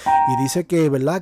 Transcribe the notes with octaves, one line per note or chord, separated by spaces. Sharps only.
G5 A#5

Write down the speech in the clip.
y dice que, ¿verdad?